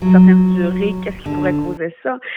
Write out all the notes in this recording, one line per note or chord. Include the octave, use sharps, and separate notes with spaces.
F#3
D3